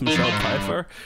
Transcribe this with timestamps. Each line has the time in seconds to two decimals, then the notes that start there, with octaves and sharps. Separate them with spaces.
0.07 D#3
0.15 F2
0.23 F3
0.32 G#2
0.40 G2